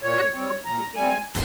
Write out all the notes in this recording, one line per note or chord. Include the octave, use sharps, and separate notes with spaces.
A#2 C#5
G3 C4 C#5
A#2 A#5
G3 C4 G#5